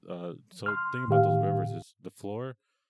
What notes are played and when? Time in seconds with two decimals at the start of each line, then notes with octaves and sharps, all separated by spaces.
0.66 C6 F6
1.08 A2 D#3 G4 F5